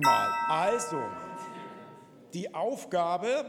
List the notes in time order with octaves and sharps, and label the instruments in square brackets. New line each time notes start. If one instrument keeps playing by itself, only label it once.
[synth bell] A#5 E6 G6 B6 E7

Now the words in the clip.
mal. Also, die Aufgabe